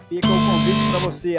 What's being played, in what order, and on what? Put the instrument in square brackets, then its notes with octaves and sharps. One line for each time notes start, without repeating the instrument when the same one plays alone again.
[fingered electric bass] G1 D3 [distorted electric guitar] C2 C6 [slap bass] A3